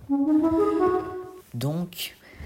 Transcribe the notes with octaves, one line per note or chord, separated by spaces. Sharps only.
C#4
D#4
E4
G#4
E4
F#4